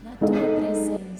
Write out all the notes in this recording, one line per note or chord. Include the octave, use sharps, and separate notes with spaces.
G#3 D#4 A4 D#5